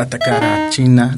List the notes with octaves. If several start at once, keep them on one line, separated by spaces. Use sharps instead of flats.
E5
G#4
D#4